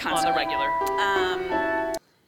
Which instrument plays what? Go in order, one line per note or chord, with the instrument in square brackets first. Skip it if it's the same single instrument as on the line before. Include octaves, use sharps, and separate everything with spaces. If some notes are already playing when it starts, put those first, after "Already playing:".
[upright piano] E4 [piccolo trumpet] G5
[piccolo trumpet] B5
[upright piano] G4
F#4
[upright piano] E4 [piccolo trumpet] A5